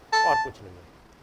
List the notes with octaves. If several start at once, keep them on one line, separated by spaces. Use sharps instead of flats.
A5